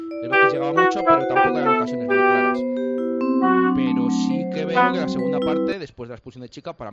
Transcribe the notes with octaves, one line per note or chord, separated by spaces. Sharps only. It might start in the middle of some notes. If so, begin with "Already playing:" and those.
Already playing: E4
D5
G4 B4
E4
F#4 F#5
C5
E4
F#4
G4
B3
A4 E5
B4
F#4 G4
B3
C5
G4
E4
C4
F#3 F#4
D4
A3
F#3
C5
F#4
B3 C4
G3
B4
E4